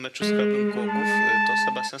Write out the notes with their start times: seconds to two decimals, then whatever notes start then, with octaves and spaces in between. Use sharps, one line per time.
0.22 G#3
0.89 A5